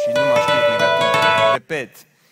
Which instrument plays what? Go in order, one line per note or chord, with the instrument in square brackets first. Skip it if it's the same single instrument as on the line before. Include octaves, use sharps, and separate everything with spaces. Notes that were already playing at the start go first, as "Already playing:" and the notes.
Already playing: [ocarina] D5
[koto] B4
A4
B4
[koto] B4 [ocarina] E5
[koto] C#5
A4
B4
C#5